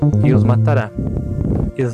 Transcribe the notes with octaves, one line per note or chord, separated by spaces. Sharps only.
D3
G#2
D3
G#2
A2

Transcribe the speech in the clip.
e os matará.